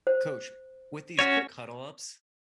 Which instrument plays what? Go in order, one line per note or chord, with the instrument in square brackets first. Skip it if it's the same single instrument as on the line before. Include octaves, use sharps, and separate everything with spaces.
[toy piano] C5
[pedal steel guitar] C#4 F#4 C#5